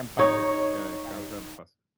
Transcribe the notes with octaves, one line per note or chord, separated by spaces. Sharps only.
D#4 C#5